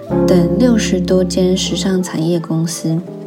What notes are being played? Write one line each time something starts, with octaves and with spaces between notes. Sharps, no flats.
C#2 F3 C#4